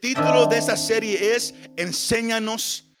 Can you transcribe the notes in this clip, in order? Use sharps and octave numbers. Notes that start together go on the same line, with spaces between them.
D#3 C4 D4 E5 G5 A5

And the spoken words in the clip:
título de esta serie es Enséñanos